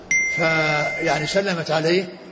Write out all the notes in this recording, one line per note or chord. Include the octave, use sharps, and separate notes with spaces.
C7